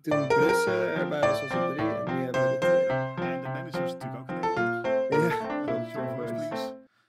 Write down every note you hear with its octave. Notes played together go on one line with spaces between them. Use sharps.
A2 D5
A#4
F3 C4
A#4
A2
F3 C4
A2 D5
F3 C4
A2
F3 C4
C3 C5
F3 C4 C5
C3
F3 C4
C3
F3 C4
C3
F3 C4
A4
A#2 F4
A3 C4 C5
A#2 A#4
A4
A3 C4
D4
A#2 E4
A3 C4
A#2
A3 C4